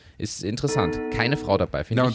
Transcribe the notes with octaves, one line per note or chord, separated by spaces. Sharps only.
B3 D#4 A4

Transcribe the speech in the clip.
Ist interessant. Keine Frau dabei, finde ja, ich.